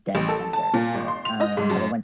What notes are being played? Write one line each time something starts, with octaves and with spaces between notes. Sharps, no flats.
A1
A4
A5
A#2
G#1
C6
F7
D#5
G#2
F#2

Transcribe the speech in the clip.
dead center. Um, But I went